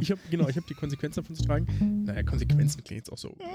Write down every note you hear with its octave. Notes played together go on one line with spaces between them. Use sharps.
A#1
G1
G#3
D1
B1
D3